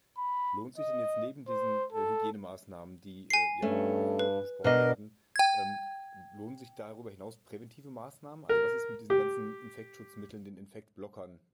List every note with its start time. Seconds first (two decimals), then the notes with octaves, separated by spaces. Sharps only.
0.18 B5
0.78 D#5
1.49 C5
1.93 A4
3.30 G#5 C7
3.62 G2 A3 C#4
4.19 B4
4.64 B2 D4 A#4 D#5
5.36 G5 G#6
8.49 A#4
9.10 G4